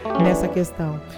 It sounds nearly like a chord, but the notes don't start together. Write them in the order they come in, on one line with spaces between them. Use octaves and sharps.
A3 G4 C#4 E3 D4